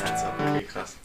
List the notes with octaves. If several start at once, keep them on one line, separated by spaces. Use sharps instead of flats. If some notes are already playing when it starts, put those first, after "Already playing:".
Already playing: A2 E3 G3 F#5
D3 G3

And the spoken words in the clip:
Ja, jetzt, okay, krass.